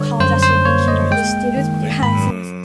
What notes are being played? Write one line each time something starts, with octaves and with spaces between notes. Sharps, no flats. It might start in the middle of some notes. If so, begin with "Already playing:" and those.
Already playing: D3 G3 C#5
F#2 C5
C5
A#3 C#5
D#5
G#3 G5
D#3
G#2 B5